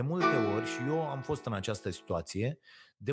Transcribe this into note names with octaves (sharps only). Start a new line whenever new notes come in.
E3 A3 E4 F#4 F#5 D6